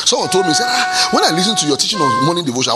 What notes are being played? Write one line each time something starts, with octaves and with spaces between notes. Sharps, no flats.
F#4
C5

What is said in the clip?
Someone told me, said, ah, when I listened to your teaching on morning devotion, I